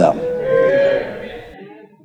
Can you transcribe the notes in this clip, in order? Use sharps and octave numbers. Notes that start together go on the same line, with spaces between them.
B4
C5
C#5